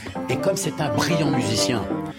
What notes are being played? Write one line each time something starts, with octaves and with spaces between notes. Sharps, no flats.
F2 C4
D3 C4
D4
G3
F2
F2
D4
D3
G2 D4
D#3
C4
G3
G2 D4
G2
D#3